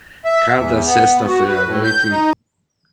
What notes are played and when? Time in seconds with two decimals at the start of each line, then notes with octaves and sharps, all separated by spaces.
0.25 E5
0.56 E2
0.85 B3
1.28 F#4
1.46 B4
1.64 A2
1.84 G6
2.10 D#4